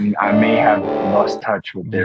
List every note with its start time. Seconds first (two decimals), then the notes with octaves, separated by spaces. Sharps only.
0.22 F2 A#2 A#3 D4 D#4 D#5
0.80 D2 A2 D3 G#3 G4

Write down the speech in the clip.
I may have lost touch with the Yeah.